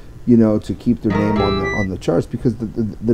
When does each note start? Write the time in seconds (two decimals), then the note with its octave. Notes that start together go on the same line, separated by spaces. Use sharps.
1.10 D#3 F3 A3 A#4
1.36 C2 A#2 E3 G4 G#4 E6
1.63 B6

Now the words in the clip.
you know, to keep their name on the on the charts because the the, the